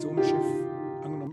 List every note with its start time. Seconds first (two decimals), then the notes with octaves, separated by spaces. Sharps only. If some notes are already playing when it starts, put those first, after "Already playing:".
Already playing: D#4 F4
0.17 F4 G4